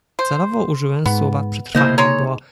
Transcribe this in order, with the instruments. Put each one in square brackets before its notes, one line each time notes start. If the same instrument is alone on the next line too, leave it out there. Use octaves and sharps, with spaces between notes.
[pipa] C5
[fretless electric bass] G#2 [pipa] B3
[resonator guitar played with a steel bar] A2 C5 D#5 [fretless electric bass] C#3 A#3
[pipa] G#3 D#4 [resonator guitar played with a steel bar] C#5